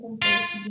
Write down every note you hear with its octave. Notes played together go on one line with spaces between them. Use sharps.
F4